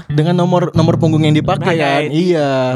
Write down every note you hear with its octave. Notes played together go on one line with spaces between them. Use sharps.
D3
A#2 D3 F#3